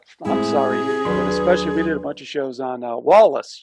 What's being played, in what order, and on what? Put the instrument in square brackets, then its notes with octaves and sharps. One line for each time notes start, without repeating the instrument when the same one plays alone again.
[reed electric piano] A2 G#3 C4 [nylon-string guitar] E4 [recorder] G#4
[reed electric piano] D#2 F#3 C6 [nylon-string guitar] D4 B4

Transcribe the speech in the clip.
I'm sorry, but especially we did a bunch of shows on uh, Wallace.